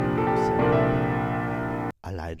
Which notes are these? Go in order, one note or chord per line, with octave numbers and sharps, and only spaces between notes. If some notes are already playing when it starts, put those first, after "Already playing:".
Already playing: C2 A#2 F3 A#3 D4 G4
A4
G4
A4
C2 A#2 F3 A#3 D4 D5
E5